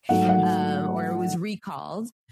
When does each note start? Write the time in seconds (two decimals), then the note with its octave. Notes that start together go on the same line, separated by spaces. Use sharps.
0.09 G#2 F#3 A3 F#5
0.29 F#5